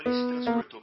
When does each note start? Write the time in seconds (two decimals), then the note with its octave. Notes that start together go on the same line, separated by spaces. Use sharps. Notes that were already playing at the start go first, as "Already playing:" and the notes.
0.06 B3
0.46 A#3